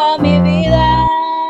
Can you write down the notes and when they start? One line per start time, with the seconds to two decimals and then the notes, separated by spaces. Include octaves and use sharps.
0.18 F2
0.66 B1